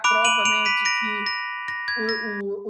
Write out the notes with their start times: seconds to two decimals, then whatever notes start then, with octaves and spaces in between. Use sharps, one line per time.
0.04 B5 D6 F#6 D7 F7
0.25 D#7 F#7
0.45 D7 F7
0.65 B6 D#7
0.85 A#6 D7
1.26 A#6
1.68 A#6
1.88 G#6
2.09 A#6